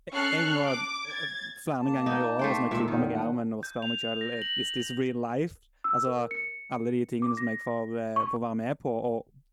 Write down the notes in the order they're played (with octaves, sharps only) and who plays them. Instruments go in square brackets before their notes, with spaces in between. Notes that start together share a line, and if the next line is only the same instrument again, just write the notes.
[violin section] C#4 A4 C#6 F6 F#6 C7
D6
G#6 A6
[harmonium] A#3 A5
[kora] D#4
A3 C5 G5
A#2 E5
[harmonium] F2 D3 F#3 [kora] D#3
[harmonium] F#3 D4 F#5
[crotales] G6
F7
A#6
F#7
[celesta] E6
A#4
C#7
D6
A#6
C#6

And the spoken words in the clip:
jeg må eh, flere ganger i året må jeg klype meg i armen og spørre meg selv Is this real life? Altså alle de tingene som jeg får, eh, får være med på, og